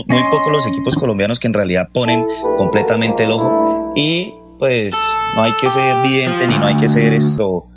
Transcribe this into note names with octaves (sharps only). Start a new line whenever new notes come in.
C#4 D#5 C6
E4 A4
A#1 A3 G4 B4
A#3 F#4 A4 A#4
G#1 F3 G#3 A#3
G2 A3 D4 E4
A4
G4
F3
D2